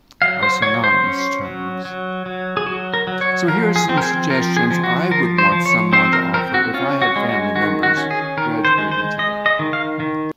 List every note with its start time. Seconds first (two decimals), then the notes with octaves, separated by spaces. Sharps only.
0.22 F#3 F5
0.43 C5
0.62 F#3 C#5
0.84 C5
1.04 C#4
1.44 F#3
1.85 F#3
2.26 F#3
2.57 G#4
2.66 F#3 F#4
2.94 A#4
3.07 F#3
3.21 C#5
3.48 F3 A#4
3.76 G#4
3.89 C4
3.97 A#4
4.02 G#4
4.30 F3 A#4
4.57 G#4
4.71 F3
4.84 F#4
5.11 F3 A#4
5.38 C5
5.52 F3
5.66 C#5
5.93 C4 C5
6.13 A#4
6.34 C4 A#4
6.54 F#4
6.74 C#4 F4
7.02 F#4
7.16 G#3
7.29 F#4
7.55 D#3 F#4
7.83 F#4
7.97 C#4
8.11 G#4
8.37 D#3 A#4
8.65 C5
8.78 G#3
8.91 C5
9.18 G#3 D#5
9.46 D#5
9.59 D#3
9.73 F5
10.00 D#3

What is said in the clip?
are synonymous terms. So here are some suggestions I would want someone to offer if I had family members graduating today.